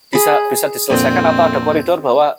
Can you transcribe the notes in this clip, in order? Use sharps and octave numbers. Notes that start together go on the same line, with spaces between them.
G#4 B5
F2 A#2 D3 C4